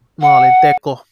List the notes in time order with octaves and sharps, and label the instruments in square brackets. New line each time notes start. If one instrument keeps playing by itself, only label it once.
[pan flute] F#5